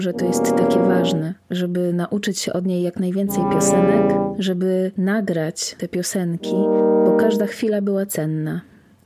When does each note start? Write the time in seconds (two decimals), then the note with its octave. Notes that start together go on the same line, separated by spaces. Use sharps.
0.13 E2 B2 G3 A#3 C#4
3.26 E2 C#3 G3
6.41 G3 A#3 D#4 A#4